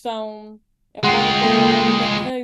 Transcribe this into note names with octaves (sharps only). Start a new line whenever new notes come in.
G#3 F4 G#4 F#5 G5 C6
A#3 A4